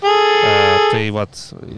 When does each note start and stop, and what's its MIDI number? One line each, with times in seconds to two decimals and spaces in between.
0.04 1.00 68
0.04 1.00 69